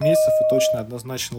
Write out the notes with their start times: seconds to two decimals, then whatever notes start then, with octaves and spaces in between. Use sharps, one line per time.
0.01 D#5